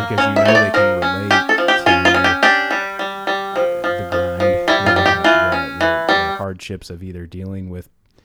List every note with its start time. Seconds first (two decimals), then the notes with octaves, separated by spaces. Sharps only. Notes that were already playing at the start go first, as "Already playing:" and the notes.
Already playing: A#3
0.18 C#4 C#5
0.36 E5
0.45 A3 C#5
0.55 D5
0.74 F3 A#4
1.02 C#4
1.31 C#4 G4
1.49 A4
1.58 F3
1.68 G4
1.86 C#4 F4
2.05 F4
2.14 C#4
2.24 G4
2.43 D4 G4
2.71 G3
2.99 G3
3.27 G3
3.56 F3
3.84 F3
4.12 F3
4.40 F3
4.68 G3 E4
4.86 F4
4.96 G3
5.06 G4
5.24 E3 F4
5.52 C#4
5.81 E3
6.09 G3